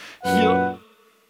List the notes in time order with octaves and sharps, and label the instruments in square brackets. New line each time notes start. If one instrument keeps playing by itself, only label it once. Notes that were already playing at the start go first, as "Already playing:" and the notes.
[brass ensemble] F#2 A#2 B4 F#5